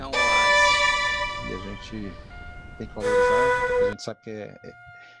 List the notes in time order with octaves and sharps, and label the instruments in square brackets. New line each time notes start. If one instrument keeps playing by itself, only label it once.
[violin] D5 B5
[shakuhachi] B4